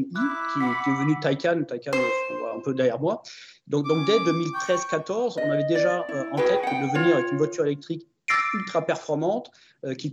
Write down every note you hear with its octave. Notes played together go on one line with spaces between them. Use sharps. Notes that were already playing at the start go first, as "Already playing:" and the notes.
E4 D6 F#6
F#5 B5 E6 B6
C5
C#4 D6
G5 C#6
D#5
D5
E4
F#4 G#4 B4 G5
F#5 G5
F4 C#5
D6 E6 A6 A#6 C7 D7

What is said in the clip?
E, qui est devenu Taycan, Taycan, on voit un peu derrière moi, donc, dès 2013-14, on avait déjà euh, en tête que de venir avec une voiture électrique ultra performante euh, qui